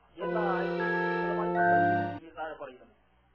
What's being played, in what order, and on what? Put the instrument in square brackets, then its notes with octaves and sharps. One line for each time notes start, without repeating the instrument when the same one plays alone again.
[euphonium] F3 [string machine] G4 A#4 E6 [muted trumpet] B4
[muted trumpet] A4 [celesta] G#6
[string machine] G#2 D4 A#5 [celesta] F5 F#6 G6